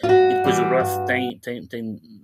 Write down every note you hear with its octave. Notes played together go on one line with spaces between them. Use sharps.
F4
G2 F#4
E3 G3
G2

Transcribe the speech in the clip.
e depois o Roth tem, tem, tem